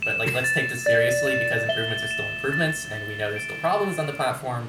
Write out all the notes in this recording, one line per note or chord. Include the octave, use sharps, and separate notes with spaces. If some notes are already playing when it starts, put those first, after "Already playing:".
E7
A6
D5 A6
E7
E5 G7
E7
A6
A6
D7
A6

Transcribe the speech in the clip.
But like, let's take this seriously because improvements are still improvements, and we know there's still problems on the platform.